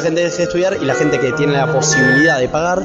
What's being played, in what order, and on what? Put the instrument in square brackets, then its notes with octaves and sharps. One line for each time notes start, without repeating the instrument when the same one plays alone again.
[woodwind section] F#4 B4
D#3
[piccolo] A6